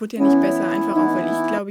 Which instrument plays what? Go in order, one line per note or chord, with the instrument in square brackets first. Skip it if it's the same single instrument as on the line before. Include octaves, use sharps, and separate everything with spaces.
[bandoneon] E3 B3 E4 [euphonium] C#4
[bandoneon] E3 B3 E4 [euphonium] D#4